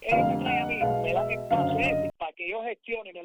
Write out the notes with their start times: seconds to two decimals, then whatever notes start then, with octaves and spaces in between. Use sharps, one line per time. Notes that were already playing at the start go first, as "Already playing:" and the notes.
0.11 F1 F2 D3 G3 A#3 F5
0.46 F#5
0.81 B1 B2 G#3 B3 F5
1.16 E5
1.50 F#1 F#2 D3 F5
1.69 F5
1.86 D#5